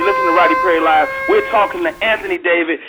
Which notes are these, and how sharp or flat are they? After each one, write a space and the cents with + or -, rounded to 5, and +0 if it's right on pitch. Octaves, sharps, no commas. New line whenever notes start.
C5 -15
C5 +45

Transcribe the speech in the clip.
You listen to Rodney Perry Live. We're talking to Anthony David.